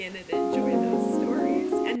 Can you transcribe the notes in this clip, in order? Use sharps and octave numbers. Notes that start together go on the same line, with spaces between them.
F4 G#4
G#3 C4
C4
F#3 A#3
G#3 C4
C4 D#4
C4 D#4
C#4 F4
D#4 F#4
F4 G#4